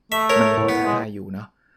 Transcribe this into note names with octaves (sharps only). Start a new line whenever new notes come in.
A3 E5
A#4 C#5
A2
B3
G#3